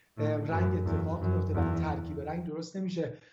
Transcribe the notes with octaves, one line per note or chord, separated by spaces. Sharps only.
A2
F#2
E2
F#2
E2